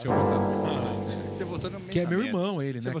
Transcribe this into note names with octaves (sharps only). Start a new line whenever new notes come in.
G1 G#2 D3 G3 A#3 E4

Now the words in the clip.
Se eu votasse. Exatamente. É. Você votou no Que é meu irmão, ele, você né?